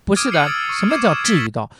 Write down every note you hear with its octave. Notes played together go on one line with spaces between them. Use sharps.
D6 D#6 F6 G#6 D7 D#7
C7 C#7 D#7 F#7
D#6 E6 A6 D7
C#6
D6 G#6 C7 C#7 E7
E6 A6 B6 D7 F#7 G7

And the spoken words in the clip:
不是的，什么叫至于道？